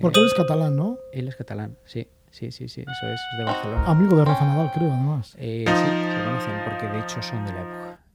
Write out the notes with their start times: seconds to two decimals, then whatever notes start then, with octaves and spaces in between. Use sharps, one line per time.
0.14 C5 D#6 D#7 F#7
2.88 F#5
3.47 C4 D#4 F#4
3.74 A#4
4.26 C4 C#4 G5
5.66 F3 D#4